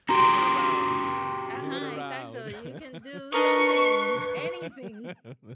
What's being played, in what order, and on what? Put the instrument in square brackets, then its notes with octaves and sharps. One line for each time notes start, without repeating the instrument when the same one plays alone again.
[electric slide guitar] C#4 F#4 G4 [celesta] A#5 C6
[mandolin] D4 A#4 D#5 [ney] B4 [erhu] C#6